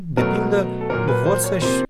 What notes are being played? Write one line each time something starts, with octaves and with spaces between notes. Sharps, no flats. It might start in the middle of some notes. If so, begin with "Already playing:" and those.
B2 F#3 A3 A#4
A4
A#2 F#3 A#3 A#4
B4
C5
C#5
C3 F3 A#3 C5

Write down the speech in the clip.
de pildă, vor să-și